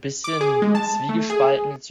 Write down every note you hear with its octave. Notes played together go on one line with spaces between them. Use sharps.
D6
G#4
G#3
A5
A3
G#4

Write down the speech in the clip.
bisschen zwiegespalten jetzt